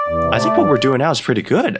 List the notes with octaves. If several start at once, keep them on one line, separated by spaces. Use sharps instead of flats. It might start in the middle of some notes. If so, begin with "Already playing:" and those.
Already playing: D5
E2
C3
A3
G2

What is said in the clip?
I think what we're doing now is pretty good.